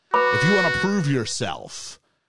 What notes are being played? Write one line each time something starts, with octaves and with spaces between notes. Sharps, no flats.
F#4 B4 B5 D6